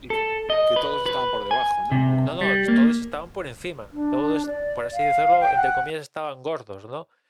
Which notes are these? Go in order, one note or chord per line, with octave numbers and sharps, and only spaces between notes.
A4
D#5
B4
B4
G#5
C3
G3
A#3
D4
D5
F5
G5
F#5